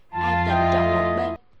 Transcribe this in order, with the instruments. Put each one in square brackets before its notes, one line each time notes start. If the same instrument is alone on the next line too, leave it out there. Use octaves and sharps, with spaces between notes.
[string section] F2 F4 [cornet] A5
[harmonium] E4 [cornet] D#5 [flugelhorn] G5
[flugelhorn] A3